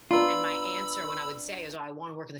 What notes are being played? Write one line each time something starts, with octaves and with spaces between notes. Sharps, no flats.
B3 D4 F4 A#5 B5 E6